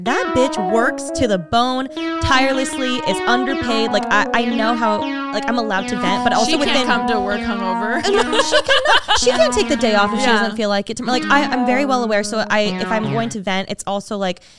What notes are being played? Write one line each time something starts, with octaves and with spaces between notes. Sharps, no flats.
F#4
E4
D#4
F#4
E4
C#4
E4
D#4
E4
C#4
D#4
D#4
F#4
E4
B3
C#4
B3
A#3
C#4
B3
B3
C#4
D#4
C#4
B3
B3
A#3
B3
A#3
B3
D#4
B3
A#3
A#3
G#3
D#4
C#4
B3
G#3
F#3
C#3